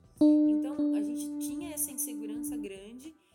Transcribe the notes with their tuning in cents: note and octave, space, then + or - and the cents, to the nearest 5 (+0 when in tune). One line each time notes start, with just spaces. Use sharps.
D4 +45
D4 +0